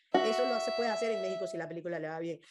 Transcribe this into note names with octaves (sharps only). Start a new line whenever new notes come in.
F#4 E5